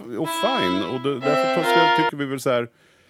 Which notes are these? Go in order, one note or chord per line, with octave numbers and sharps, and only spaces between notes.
E4
C4 E5
F4 A#4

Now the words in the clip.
och fine. Och då, därför ska, tycker vi väl så här.